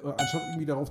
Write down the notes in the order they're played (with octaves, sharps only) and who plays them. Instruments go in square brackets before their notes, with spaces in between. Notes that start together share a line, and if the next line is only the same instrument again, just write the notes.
[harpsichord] F#5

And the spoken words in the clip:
anstatt irgendwie darauf